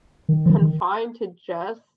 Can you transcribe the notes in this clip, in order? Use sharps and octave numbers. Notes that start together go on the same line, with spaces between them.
D#3
F3
D#3
D#3